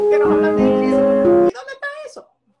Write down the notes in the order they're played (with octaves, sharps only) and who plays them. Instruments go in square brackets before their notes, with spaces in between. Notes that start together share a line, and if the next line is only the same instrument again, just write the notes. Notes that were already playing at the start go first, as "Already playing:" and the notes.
Already playing: [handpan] G#4
[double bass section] G#3 [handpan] D#4
[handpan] G#3 [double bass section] C4
[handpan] C#5
F4